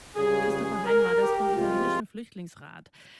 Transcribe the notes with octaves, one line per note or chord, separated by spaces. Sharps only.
C#2 C#3 G3 G#4
G#4
A#4
G4
C2 C3 F3 G#3 F4